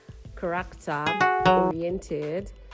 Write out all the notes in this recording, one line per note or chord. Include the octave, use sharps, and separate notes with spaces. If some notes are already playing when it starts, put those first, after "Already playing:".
G#4
F#4
F#3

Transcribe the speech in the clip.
character oriented